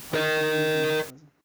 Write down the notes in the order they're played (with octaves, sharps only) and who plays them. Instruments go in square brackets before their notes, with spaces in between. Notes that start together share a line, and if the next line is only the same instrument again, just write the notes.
[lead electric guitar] A#4 D#5